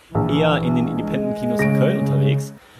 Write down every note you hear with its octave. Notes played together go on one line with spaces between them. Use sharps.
A#1 E3
G#3
C#3 A#6 D7